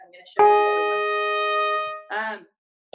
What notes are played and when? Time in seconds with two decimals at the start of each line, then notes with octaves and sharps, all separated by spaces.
0.39 G#4 D#5 G#5